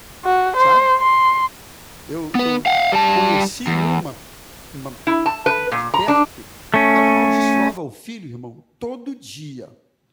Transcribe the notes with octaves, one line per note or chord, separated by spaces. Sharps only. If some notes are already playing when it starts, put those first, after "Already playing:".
F#4
C5
C6
B3 B4
F5 F#5
G3 A5
E2
E4
A5
B4
A#2
A#5
D4
A3 C#4